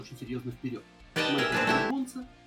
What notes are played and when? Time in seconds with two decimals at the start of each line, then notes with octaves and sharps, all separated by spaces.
1.16 G4 B4 D5 D#5 G5 A5
1.38 G#4 A#4 E5
1.52 C4 D4 B4
1.67 A3 E4 G4